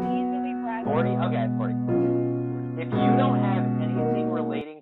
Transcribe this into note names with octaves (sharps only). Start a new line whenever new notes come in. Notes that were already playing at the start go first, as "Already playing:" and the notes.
Already playing: F#3 B3 F#4
B2 G#3 B3 F#4
B2 F#3 C#4 F4
B2 G#3 C#4 F#4
D#3 A#3 D#4 F#4